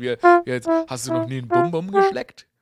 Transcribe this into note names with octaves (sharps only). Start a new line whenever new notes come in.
F4
E4
E4
F4
G4